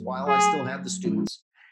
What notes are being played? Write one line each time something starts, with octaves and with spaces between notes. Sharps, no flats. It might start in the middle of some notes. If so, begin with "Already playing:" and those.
Already playing: G2 F#3 A3
G#4
F3 G#3 C#4 E4